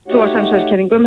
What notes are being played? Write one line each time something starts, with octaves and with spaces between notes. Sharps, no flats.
A3 D#4 F#4 G4 C#5 F#5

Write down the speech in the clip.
trúa samsynskenningum